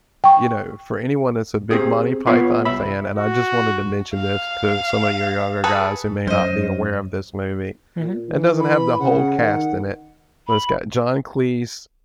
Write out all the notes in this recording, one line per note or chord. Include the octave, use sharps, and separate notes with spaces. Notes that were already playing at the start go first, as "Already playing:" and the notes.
G5 C#6
C4 G4 G#4
B3 F4 B4 C#5
C2 E5 B5
F#4
F5
G#4 A4 B4
F#2 C5 D#5
A#2
E3
B5
C#3 F#5
D#3
B5